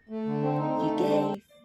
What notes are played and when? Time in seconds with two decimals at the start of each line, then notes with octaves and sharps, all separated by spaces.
0.09 A3
0.26 D3
0.42 C4
0.59 D#4
0.76 A3
0.93 D3
1.10 C4